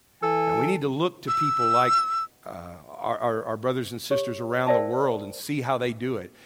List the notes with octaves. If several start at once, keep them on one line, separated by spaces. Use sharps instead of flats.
E3 A4 G#5
E6
G4 C#5
A#4 C5 D5 E5 G5 A5